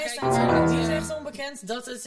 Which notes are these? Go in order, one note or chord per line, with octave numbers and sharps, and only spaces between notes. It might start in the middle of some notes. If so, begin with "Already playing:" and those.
C3
A#2
B2
E2